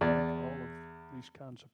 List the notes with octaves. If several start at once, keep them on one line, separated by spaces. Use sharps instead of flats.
E2 D5